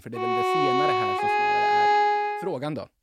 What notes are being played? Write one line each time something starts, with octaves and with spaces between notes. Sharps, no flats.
F#4
G#4